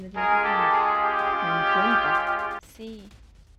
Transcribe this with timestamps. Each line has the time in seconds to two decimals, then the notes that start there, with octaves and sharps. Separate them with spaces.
0.15 G#3 C#4 F4 G#4 A#4
0.44 G4 A4
0.73 G#4
1.03 G4
1.31 G#3 C#4 F4